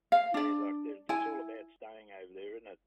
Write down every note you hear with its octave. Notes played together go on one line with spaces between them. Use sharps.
F5
D4 D5
E4 G#5